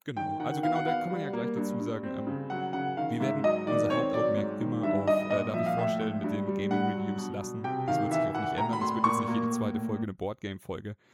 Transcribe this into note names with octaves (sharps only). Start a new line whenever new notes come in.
D#3 G5
D#3 F#5
B3 F5
F#5
B3 F5
G3
A#3
G2
G2
C4
C#3
F#3 F#5
C#3 F#5
D#3 F5
G#2 E5
F#3 D#5
D#3 D5
C4 C#5
F#3 D5
G#2
D#3
G2 E5
G2 D#5
A#2 D#5
F3 E5
F5
A2 E5
A2
G2
G3
G2 F#5
F#3
B2
B2
C3 G5
D#3 F5
E3 E5
E3 F#5
A2 A#5
B5
A2 C6
A#2 C#6
A#3
A2
A2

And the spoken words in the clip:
Genau, also genau, da kann man ja gleich dazu sagen, ähm, wir werden unser Hauptaugenmerk immer auf, äh, darf ich vorstellen, mit den Gaming-Reviews lassen. Das wird sich auch nicht ändern. Das wird jetzt nicht jede zweite Folge eine Boardgame-Folge.